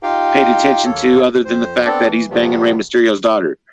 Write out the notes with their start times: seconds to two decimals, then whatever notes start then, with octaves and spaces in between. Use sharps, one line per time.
0.03 D#4 F4 G4 F5 G5
0.85 D#2 A#3 A4 C#5
1.45 F2 C5
1.85 B3 C4 D4 A4 D5
2.06 E3
2.30 C3 F3 G3 A3 B3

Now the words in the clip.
paid attention to, other than the fact that he's banging Rey Mysterio's daughter.